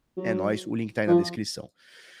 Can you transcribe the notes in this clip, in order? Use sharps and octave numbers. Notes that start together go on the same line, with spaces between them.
F#3
F3